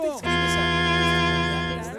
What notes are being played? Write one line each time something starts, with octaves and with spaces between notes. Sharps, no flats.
E2 F4 G#6